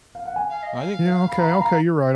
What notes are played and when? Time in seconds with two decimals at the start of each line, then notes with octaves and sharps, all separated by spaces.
0.15 F5
0.25 F#5
0.36 G#5
0.49 F5
0.63 D#5
0.76 F5
1.28 B5
1.39 A#5
1.50 B5
1.61 A#5